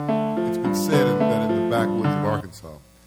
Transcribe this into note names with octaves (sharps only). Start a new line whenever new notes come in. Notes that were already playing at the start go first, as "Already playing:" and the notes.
Already playing: D3
A3
F3
G2
D3 B4
A3
F3
G2
D3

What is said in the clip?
it's been said in, that in the backwoods of Arkansas,